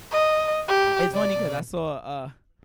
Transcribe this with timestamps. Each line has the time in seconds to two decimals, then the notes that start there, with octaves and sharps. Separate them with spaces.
0.11 D#5
0.68 G4
1.14 D5